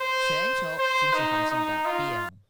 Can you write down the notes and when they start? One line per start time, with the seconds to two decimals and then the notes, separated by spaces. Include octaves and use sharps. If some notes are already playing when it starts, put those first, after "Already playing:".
Already playing: C5
0.79 C5
1.14 D#4
1.50 D#4
1.85 F4